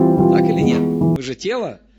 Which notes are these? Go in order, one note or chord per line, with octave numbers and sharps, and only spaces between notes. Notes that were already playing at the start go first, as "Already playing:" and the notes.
Already playing: E3 G3 C4 F4
E3 G3 C4 F4
E3 G#3 B3
E3